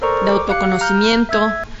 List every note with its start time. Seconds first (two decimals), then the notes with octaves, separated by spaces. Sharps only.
0.02 A4 A#4 C5 D5 A#5 C#6
0.31 D6
0.48 G4 F5 F#6 C#7
0.81 A#5 F6 G6
1.29 E5 E6 G#6